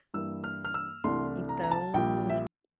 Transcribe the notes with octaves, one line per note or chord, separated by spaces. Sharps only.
G2 E3 G3 A#3 E6
F6
F6
E6
C2 C3 E3 A3 D4 C6
A#5
A#5
A5
A#1 A#2 G3 G5
E5